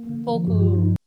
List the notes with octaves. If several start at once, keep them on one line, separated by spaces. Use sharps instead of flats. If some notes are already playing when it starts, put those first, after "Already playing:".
Already playing: A#3
D3
F3
G2 G4
F4
F3
D#4